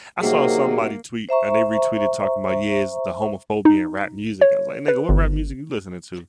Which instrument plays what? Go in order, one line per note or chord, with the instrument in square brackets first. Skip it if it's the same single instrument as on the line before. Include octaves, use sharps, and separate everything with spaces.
[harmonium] C3 D#3 F#3 [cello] A#3 [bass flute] G#4
[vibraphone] C5 E5 A#5 C#6
[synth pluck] D#4
C#5
B4
G1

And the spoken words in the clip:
I saw somebody tweet and they retweeted talking about yeah, it's the homophobia in rap music. I was like, nigga, what rap music you listening to?